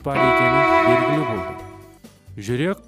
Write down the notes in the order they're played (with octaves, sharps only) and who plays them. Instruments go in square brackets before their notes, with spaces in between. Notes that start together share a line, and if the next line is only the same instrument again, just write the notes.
[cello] E4 F#4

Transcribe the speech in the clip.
бар екенін белгілі болды. Жүрек